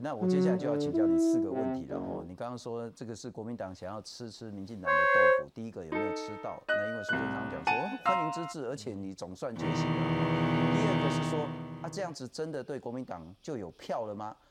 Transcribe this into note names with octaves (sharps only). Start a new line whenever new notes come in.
F#3
D3
E4
C3
F#1
C5 C#5
D#4 A4
D#5 F#6
C2 F#6
F#5 G#5 A5 D#7
F5 A#5 C6 E6
E2 B2 D#3